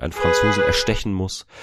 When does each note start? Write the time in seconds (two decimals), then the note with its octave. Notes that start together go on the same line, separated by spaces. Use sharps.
0.15 G#4 B4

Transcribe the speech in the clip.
einen Franzosen erstechen muss,